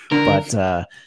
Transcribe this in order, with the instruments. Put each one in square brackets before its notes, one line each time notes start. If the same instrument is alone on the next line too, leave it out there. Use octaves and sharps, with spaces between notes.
[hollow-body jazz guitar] D3 [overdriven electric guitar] A#4